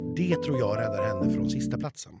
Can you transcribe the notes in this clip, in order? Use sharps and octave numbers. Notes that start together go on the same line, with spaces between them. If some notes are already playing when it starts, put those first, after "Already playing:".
Already playing: F#2 E3 B3 D4 A4
B4
C5
E5
C5
C2 C3 F#3 A3 D4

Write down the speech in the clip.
Det tror jag räddar henne från sista platsen.